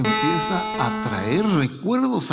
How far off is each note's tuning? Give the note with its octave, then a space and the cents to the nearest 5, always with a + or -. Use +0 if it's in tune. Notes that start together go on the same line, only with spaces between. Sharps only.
A3 -40
A3 -25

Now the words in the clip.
empieza a traer recuerdos